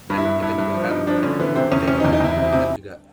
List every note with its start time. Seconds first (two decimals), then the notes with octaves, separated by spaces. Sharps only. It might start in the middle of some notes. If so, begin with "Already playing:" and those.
0.10 G2
0.18 E4
0.25 G2
0.42 G2 E4
0.58 G2
0.74 F3
0.90 G2 D#4
1.07 F3 D4
1.23 D3 C#4
1.39 E3 B3
1.55 C3 C4
1.71 E2 C#4
1.88 C3 C#4
2.00 D#4
2.04 E2
2.13 D#4
2.20 E2 E4
2.37 C3
2.52 C3